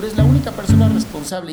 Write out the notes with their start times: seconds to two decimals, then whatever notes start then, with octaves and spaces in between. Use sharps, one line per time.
0.18 E2 C#3 B3 D4
0.69 G2 D3 A3 C#4